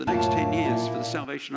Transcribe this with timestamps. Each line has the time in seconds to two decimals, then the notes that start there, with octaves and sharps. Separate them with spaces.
0.07 F2 A2 F#3 A#3 F4 A5
0.64 A#2 E4 F4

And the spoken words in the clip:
the next 10 years for the Salvation